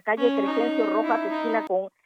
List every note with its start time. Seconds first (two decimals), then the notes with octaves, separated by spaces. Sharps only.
0.17 C#4
0.46 D#4
1.03 E4
1.31 D#4